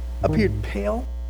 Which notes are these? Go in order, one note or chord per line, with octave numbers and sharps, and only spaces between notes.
G2
D#3
G#2